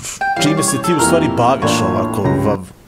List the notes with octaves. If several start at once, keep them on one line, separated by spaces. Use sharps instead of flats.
G5
E3 G3 C#4 F5
D5
C#5
C#5
A4
F2 E3 A#3 E4 G4 A#4
A2 E3 A#3 D4 F4 C#5
C#2 C#3 G3 A#5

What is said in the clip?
čime se ti u stvari baviš ovako, va,